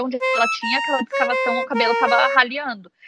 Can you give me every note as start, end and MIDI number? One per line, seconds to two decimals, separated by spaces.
0.21 0.34 72
0.34 0.54 88
0.63 1.00 82
1.13 1.26 73
1.31 1.63 72
1.75 2.06 70
2.07 2.35 73